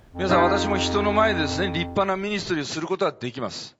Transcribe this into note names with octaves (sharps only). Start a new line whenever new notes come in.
F2
D#4 F4 G4